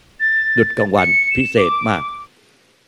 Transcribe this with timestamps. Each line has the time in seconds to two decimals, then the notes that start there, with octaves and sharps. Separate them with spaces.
0.20 A6
0.98 C#7
1.31 E7
1.57 D6